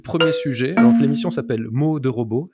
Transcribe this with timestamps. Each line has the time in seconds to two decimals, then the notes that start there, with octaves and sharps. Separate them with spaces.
0.20 B4
0.77 A#3